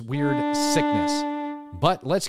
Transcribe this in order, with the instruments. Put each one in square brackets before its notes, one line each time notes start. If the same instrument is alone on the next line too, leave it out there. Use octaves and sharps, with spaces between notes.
[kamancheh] D4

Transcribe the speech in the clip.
weird sickness. But let's